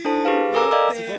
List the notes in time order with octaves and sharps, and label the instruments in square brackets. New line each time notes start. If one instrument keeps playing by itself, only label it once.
[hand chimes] D4 E4 A4 C5 A5
G4 G#4 B4 F5
A4 A#4 G#5 A#5 D6 E6
D5 D#5 F5 A#5 D6 E6